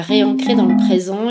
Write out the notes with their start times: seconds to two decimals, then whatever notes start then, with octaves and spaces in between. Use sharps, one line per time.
0.09 C4
0.46 G#3
0.54 B3
0.70 G#3